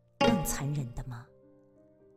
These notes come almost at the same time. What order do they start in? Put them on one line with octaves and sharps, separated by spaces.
C#4 A#4 A#3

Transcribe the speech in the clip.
更残忍的吗？